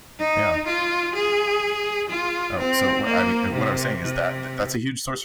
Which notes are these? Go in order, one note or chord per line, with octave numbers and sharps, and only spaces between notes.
D#4
F4
G#4
F4
C4
A#3
C3
C3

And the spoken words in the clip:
yeah. Oh, so what I mean, what I was saying is that that's a huge source